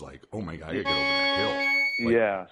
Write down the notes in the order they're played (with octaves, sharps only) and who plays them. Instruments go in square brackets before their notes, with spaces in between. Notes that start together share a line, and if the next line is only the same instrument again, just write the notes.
[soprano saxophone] C#4 [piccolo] C#6
[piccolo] C#7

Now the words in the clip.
Like, oh my god, I gotta get over that hill. Like, yeah.